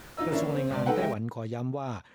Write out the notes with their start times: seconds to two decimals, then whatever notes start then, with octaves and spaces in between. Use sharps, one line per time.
0.17 D#4 F4 D#5 E6
0.30 E3 A#3 C#4 D4 E4
0.55 C4
0.70 C#2 D5
0.86 D#4 A4 B4 F#5 G5
0.98 G#3 G4 D#5 E5 G5